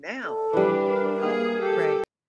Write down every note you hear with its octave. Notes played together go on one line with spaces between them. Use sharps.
A4
E3 G3 D4 B4
A#4
A#3 G#4
G4 A4